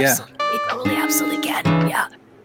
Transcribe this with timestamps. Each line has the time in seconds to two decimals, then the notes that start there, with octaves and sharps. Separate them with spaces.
0.40 D5
0.85 D4 D#4 G#4
1.65 C#3 E3 D4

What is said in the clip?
absolutely, we totally absolutely can. Yeah.